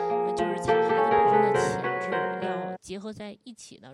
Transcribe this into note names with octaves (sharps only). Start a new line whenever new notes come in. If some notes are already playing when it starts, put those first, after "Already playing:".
Already playing: F3 G#4 A#4
A#3
F3
A#3 G4 A4
G4 A4
C#4
G#4 A#4
C3
A4 B4
F#3 A#4 C5
F#3 B4 C#5
F#3 A#4 C5
F#3